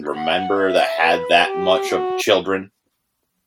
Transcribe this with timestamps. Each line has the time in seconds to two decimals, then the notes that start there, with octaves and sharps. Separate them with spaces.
0.15 F#5
0.59 E5
1.03 B4
1.47 G4
1.91 F#4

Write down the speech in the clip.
remember that had that much of children?